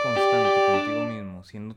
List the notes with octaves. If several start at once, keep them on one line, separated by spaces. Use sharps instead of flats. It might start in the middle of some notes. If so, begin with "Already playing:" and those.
Already playing: D5
G4
G4
D4